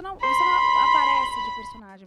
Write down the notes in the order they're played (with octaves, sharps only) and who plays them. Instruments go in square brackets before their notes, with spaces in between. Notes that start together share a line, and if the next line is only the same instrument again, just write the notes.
[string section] B5 [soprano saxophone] C6